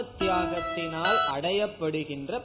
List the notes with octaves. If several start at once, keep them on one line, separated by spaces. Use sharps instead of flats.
E4
E5
E5 F#5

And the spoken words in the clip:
தியாகத்தினால் அடையப்படுகின்ற